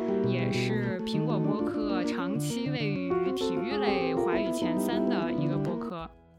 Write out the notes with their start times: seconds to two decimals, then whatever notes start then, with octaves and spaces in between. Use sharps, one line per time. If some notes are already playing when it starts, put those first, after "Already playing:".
Already playing: A#3 E4 F#4
0.08 G3 G4
0.24 B2
0.39 G3 G#4
0.54 B2 F#4
0.70 A3
0.84 A3
0.99 A3
1.14 D#3
1.30 A3 F#4
1.44 D4
1.59 D4 F4
1.74 D4
1.90 A#3
2.04 A#3
2.20 C#4
2.35 D3
2.50 A#3
2.66 D3
2.80 D3
2.96 C#4
3.10 F4 F#4
3.26 C4
3.41 C4 A4
3.57 F4
3.71 G#3 G#4
3.87 C4 G4
4.01 C4
4.17 F4 A#4
4.32 B3 E4
4.47 B3
4.62 B3 D#4
4.77 G3
4.88 F4
4.92 G3 E4
5.07 B3
5.22 B3 F4
5.38 D3
5.53 G3 E4
5.68 A#3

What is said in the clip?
也是苹果播客长期位于体育类华语前三的一个播客。